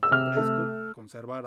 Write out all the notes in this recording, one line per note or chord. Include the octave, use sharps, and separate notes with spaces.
E6
C3 F6
A3